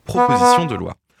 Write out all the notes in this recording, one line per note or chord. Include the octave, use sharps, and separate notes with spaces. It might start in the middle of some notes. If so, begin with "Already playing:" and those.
B3
B3
B3